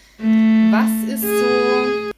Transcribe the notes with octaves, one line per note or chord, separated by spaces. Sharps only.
A3
G#4